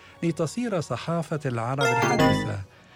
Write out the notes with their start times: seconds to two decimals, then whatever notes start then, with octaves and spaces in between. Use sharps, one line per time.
1.81 A#4 F5 A5
2.02 A#2 C#3 G#3 G4 C7
2.18 G1 D#3 G#3 C4 B5 A6